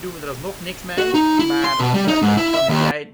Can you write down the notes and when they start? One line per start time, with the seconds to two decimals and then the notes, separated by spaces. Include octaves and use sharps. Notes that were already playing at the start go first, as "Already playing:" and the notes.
0.98 F#4
1.14 D#4
1.39 E4
1.64 C6
1.80 B2
1.94 G3
2.08 D#4
2.22 G#2
2.37 E4
2.54 E5
2.69 D#2